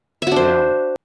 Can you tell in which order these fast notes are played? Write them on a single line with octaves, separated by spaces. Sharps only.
E5 F#4 D4 C5